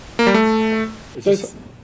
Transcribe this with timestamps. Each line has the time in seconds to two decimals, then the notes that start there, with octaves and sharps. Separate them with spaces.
0.19 A#3
0.27 G3
0.34 A3